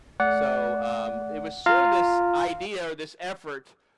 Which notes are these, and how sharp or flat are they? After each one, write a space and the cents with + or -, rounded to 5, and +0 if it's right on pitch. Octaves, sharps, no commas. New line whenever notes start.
A3 -30 D5 -25 F#5 +0
F4 +0 F5 +0 A#5 -25